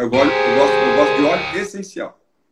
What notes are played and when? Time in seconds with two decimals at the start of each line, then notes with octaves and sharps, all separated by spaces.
0.14 G4 G#4 A#4 C5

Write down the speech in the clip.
Eu, gosto, eu, gosto, eu gosto de óleo essencial.